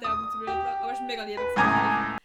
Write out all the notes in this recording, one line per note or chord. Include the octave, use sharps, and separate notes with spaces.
D#6
G4
B4
C#2 A2 G#5 A#5 D6 D#6